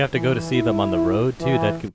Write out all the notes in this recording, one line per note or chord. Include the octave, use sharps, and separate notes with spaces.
E3
E4
E3